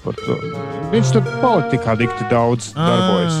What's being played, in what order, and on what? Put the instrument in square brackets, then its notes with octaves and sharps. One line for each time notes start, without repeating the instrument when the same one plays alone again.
[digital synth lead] A4
[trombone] C#3
[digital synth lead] C3 [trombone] F3
[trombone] A#3 [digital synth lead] A#4
[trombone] F#4